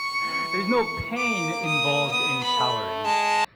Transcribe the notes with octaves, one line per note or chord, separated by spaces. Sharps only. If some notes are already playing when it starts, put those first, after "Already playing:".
Already playing: C#6
E3
E3
A#3 D6
D#6
B3 D#6
B5
A3
G#3 A5